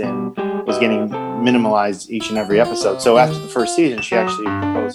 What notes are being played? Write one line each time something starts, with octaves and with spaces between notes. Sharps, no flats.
B2 G3
G3 G#3 G4 G#4
F#4 G4 B4 D#5 E5
C3 C4 A4
E4
F#5
E2
F4
C3
C6
D#3
G4
F4
E7
F#3
D#6
G2
D4
B3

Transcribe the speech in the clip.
in was getting minimalized each and every episode so after the first season she actually proposed